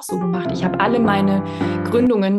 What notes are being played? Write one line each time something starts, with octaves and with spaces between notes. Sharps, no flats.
G#4
G4
F4
C#2 C3 F3 E4
F4
G4
G2 E3
G2 F3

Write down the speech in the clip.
so gemacht. Ich habe alle meine Gründungen,